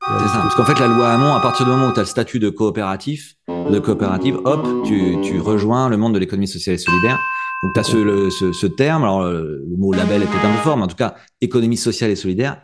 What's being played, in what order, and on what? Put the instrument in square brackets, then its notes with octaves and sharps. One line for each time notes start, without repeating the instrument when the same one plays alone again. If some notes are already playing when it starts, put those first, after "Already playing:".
[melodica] F#4 G4 [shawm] D#6
[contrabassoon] F2
D3
F#1
D1
F#2
D#3
B2
A1
G2
G2
D#2
G#2
[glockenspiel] C6 G6 E7
[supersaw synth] G#3
[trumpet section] A#3 D#4 G#4